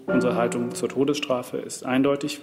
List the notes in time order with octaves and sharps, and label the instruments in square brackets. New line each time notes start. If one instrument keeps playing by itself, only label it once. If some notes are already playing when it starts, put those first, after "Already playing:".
[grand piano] F3 F#3 F#4 D5 F6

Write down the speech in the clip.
Unsere Haltung zur Todesstrafe ist eindeutig.